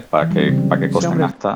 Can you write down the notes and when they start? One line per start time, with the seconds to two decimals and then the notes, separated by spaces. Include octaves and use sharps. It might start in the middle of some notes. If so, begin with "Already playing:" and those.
0.22 E3
0.31 G3
0.40 C4
0.49 C#3
0.58 F#3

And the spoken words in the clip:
Para que, para que Sí, conste en hombre, acta.